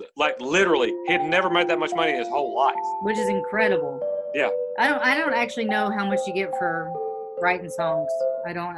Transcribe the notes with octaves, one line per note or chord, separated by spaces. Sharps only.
C5
F4
G5
F4
F5
G4
A5
B4
B4
D5
B4
D5
C5
G5
C5
G5
A4
C5
E5
C5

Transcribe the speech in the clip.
like literally he had never made that much money in his whole life. which is incredible. Yeah. I don't. I don't actually know how much you get for writing songs. I don't.